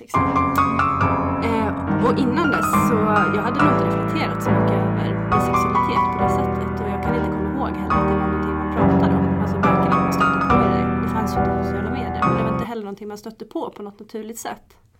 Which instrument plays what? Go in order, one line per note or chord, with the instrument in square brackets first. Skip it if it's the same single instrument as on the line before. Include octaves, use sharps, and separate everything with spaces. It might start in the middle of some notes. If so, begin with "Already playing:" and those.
[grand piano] F#1 F2 C#3 C6 D6
C6 D6
C#6 D#6
D6 E6
F#1 F2 C#3 D6 E6
G#1 G2 D#3
F6
E6
D#6
G#1 G2 D#3 C6 D6
D#6 F6
A1 A2 E3 G3 D6 E6
A1 A2 E3 G3
E2 B2 G3 C#6 D#6
C6 D6
B5 C#6
B5 C#6
E2 B2 G3
D#2 D#3 G3
D#2 D#3 G3 C#6 D#6
F#1 F#2 C#3 E3 G3
F#1 F#2 C#3 E3 G3 D6 E6
C#6 D#6
D#6 F6
D#6
E2 B2 G3 D6 E6
E2 B2 G3
C2 C3 F3 C#6 D#6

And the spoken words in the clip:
Liksom. Mm. Eh, och innan dess så, jag hade nog inte reflekterat så mycket över min sexualitet på det sättet. Och jag kan inte komma ihåg heller att det var någonting man pratade om. Alltså varken att man stötte på det, det fanns ju inte sociala medier, men det var inte heller någonting man stötte på på något naturligt sätt.